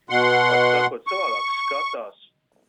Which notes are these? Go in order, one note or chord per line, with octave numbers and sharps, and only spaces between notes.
B2 F#5 C6
C#6